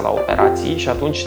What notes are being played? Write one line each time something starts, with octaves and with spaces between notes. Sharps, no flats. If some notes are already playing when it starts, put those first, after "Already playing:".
D5
F4
G4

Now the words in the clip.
la operații și atunci